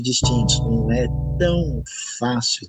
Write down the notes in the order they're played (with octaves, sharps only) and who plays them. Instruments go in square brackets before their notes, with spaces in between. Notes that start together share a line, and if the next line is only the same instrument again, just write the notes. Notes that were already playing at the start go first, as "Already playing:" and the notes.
[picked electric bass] F1 B1 B2 D3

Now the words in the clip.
distintos, não é tão fácil,